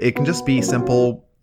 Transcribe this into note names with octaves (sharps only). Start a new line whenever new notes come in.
B2 A#3 B3
A#2 F#3 A#3 C#4
F4
F#4
F#4